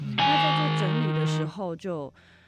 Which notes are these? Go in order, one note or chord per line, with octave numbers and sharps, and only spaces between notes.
D#3 G#5